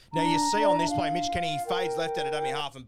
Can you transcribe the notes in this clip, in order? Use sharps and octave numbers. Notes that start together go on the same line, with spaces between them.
D4 A#5
D4
D5
E5
F4 F5
F4
A#4 G5
A#4
F4